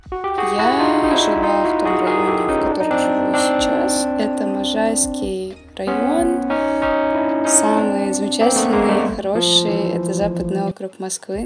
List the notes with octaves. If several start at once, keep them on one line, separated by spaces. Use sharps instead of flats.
F#4
G4
F#4 G#4
E4 F#4
D#4 F4
D#4
D4 E4
D#4 F4
E4 F#4
F#4 G#4
G#4 A#4
G4 A4
C#4 D#4
D4
D#4
C4 D4
C4 D4
B3 C#4
C#4 D#4
C#4 D#4
D4 E4
C#4 D#4
C4 D4
A#3 C4
A3 B3
G#3 A#3
G3 A3
F3
E3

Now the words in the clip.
Я жила в том районе, в котором живу и сейчас. Это Можайский район. Самый замечательный, хороший— это западный округ Москвы.